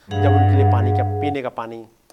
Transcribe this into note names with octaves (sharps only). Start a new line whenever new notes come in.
G2 G#4 F5 F#5